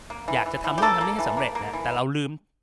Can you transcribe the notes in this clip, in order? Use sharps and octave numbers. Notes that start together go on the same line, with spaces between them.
A#3
E3
E3
E3
G4
A#3 A4
A#3
E3
A#3
A#3
E3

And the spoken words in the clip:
อยากจะทำโน่นทำนี่ให้สำเร็จนะ แต่เราลืม